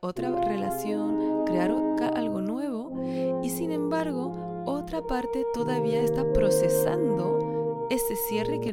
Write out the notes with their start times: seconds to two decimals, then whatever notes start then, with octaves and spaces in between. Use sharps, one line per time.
0.16 C3 G#3 F4
0.84 D#4
2.88 G#2 F3 G#3 C4
3.55 A#4
3.90 G#4
4.23 F4
4.91 A#4
5.58 C3 D#3 A#3
6.27 C5
6.94 A#4
7.62 A#4
8.30 A#2 G#3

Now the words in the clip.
otra relación, crear algo nuevo y sin embargo otra parte todavía está procesando ese cierre que